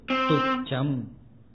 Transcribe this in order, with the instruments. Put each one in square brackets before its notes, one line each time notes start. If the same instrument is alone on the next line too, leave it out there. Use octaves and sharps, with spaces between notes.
[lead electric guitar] C4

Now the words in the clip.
துச்சம்.